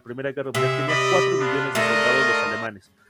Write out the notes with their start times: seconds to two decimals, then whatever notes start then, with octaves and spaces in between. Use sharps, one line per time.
0.55 C3 G#3 E5
0.89 D5 D#5 B5
1.39 B3 D4 F4
1.75 D3 A3 F4 A#4 D#5